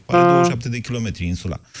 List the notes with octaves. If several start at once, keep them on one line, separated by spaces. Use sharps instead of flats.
F3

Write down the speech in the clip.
Pare 27 de kilometri insula.